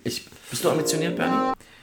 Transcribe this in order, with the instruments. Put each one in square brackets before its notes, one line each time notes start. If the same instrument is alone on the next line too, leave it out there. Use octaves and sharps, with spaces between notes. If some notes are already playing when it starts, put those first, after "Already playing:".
[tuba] A#1
[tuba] G#1 [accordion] C4